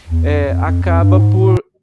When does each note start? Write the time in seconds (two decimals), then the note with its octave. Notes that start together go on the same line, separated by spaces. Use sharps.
0.08 E2
0.27 F2
0.46 F2
0.64 F2
0.83 F2
1.01 G2
1.20 G#2
1.38 A2